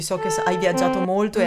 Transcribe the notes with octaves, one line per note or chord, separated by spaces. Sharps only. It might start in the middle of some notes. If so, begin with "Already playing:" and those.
A4
C4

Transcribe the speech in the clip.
So che hai viaggiato molto mm-hmm.